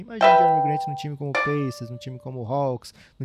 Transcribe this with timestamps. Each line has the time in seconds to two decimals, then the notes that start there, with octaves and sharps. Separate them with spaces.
0.21 B4 E5 G5
1.35 D5